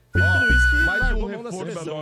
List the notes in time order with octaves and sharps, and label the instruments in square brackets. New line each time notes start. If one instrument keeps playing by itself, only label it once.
[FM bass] F#2 [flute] F#6
[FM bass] B1
D1